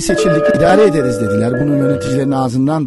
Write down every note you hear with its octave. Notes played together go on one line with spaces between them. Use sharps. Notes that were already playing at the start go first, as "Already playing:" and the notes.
Already playing: E4
D5
A4
D5
A4 D5
D4
B4
B4
E4 D5
B4
B4